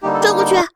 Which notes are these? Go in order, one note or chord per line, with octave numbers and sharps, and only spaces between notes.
D3 G3 A#3 D#4 G4
A4
G4
A#4